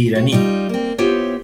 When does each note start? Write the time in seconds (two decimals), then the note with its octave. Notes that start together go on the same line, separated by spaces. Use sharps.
0.15 F#4
0.32 G3 D#4 F4
0.69 A#3 C4
0.98 B3 E4 F4 G4 C5 C#5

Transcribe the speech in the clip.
iraní,